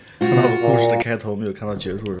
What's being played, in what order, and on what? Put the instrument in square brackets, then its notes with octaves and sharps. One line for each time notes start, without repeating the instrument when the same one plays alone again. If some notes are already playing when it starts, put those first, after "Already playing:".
[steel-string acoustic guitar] F4 F#4
[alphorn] A#2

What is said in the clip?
看到了故事的开头，没有看到结束。